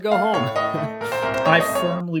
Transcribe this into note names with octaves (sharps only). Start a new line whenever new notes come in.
A3 F5
A2 C#5
A2 D#5
A3
A#2 A#4
C5
C2 A#4
C5
A3 C#5
D#5
C2
C#5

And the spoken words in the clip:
go home. I firmly